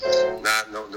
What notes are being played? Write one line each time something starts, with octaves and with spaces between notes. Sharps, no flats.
A2 F#3 C5